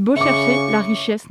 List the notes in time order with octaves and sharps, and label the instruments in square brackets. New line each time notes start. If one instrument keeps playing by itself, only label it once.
[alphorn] C#3 [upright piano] E5 D6 [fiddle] C#6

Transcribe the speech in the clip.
beau chercher, la richesse